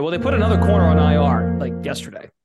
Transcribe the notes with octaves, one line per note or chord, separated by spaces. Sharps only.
F2 A#3